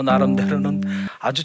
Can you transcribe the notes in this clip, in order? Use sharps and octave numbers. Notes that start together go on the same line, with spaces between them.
G2